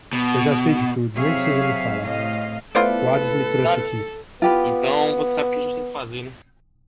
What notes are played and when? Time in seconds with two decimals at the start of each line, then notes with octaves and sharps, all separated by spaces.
0.13 B2
1.16 C3 F#3 G#4 C#5 E5 F5
2.01 A2 C3 D#5 F5
2.75 A3 B3 E4 F4 A4 B4 C5 D5
4.42 B3 F4 G4 B4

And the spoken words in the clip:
Eu já sei de tudo, nem precisa me falar. O Hades me trouxe sabe? aqui. Então você sabe o que a gente tem que fazer, né?